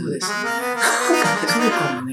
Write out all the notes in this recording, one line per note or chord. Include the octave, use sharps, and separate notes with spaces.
F#3
G#3
A#3
B3
A#3
B3
D#4
A#3 D4
G#3
A#3 D4
B3 D#4
D4 F4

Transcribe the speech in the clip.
そうですね。そうかもね。